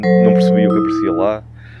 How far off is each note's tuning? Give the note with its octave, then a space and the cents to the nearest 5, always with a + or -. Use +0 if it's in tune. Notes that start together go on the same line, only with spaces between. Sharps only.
F#3 -20 A4 +10 C5 +0
E4 -25 D#6 -20